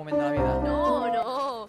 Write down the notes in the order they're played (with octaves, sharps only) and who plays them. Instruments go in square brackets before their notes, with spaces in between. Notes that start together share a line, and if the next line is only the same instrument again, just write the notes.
[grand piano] D4 [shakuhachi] D5
[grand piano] C2 [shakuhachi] C5
[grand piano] D4 [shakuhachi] D5
[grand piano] B3
[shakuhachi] F5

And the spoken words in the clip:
moment de la vida? No, no!